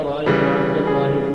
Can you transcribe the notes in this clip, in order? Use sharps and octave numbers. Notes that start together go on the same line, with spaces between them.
C#3 E3 G3
G#4